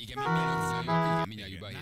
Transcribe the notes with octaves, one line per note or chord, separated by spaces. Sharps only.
G#4
E3 F#4 A#4
E3 E4 G#4